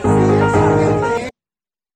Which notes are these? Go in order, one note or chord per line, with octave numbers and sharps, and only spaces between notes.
G#1 G#2 D#3 G#4
F#4
G#4
A#4
A#1 G#2 D#3 G#4
A#4
G#4
A#4